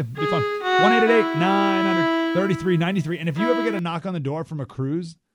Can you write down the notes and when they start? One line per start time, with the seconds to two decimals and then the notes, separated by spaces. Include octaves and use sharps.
0.16 G#4
0.62 F#4
1.08 E4
3.37 E4